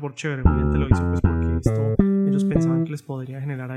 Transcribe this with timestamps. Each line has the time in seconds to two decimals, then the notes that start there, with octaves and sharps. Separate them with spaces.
0.45 D2
0.91 F2
1.24 E2
1.66 A2
1.99 G3
2.55 E3